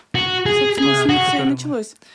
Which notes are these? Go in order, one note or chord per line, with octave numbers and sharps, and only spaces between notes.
F#4
G#4
G#4
F#4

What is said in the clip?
Собственно, с А, них все и началось.